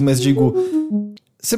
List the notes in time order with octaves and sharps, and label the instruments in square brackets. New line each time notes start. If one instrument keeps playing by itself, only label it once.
[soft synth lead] F#4
A4
F#4
D#4
G#3